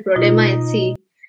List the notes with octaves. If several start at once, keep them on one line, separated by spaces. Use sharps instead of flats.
B2 D#4 F4